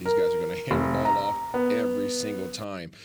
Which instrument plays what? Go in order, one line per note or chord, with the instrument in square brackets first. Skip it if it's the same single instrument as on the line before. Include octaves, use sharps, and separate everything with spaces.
[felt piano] A#4
F1
A#5
B3